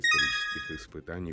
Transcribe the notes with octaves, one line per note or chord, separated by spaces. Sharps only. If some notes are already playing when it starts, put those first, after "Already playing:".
A#6
D#6
G#6